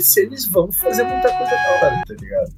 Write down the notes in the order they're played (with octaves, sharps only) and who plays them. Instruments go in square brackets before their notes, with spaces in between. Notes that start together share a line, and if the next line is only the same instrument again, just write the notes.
[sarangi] F#4
[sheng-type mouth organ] G#5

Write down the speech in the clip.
se eles vão fazer muita coisa da hora, tá ligado?